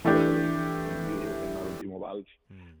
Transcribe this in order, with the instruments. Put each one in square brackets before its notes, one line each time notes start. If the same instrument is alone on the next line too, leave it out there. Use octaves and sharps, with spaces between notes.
[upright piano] E3 A3 D4 G4